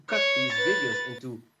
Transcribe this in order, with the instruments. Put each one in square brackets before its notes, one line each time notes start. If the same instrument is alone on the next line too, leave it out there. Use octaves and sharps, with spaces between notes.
[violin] C#5
B4 A6